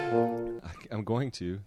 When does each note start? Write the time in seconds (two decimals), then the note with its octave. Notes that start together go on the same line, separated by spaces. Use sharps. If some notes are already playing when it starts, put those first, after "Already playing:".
Already playing: F4 A4
0.11 A#2